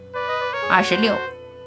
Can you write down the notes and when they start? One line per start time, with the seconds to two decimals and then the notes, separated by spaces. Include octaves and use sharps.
0.15 B4 D5
0.28 D#5
0.40 D5
0.53 A#4 C#5
0.62 G#4
0.72 G4
0.81 F#4
0.90 C5